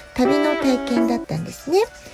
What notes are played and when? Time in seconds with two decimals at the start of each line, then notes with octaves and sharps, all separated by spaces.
0.25 E4 G4
0.61 C#4
0.97 E4